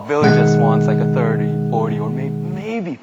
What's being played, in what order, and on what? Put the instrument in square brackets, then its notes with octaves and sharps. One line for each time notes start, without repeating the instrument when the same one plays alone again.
[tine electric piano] B2 D#3 G#3 F#5